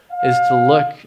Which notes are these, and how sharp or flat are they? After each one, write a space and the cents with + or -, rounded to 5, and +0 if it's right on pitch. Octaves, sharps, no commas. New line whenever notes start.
F5 +25